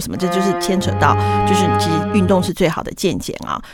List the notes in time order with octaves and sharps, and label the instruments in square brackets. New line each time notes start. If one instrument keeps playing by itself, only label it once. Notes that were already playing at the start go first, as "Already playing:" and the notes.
[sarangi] F3
[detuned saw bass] G2 [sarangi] G#3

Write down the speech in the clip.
什么？这就是牵扯到，就是其实运动是最好的健检啊。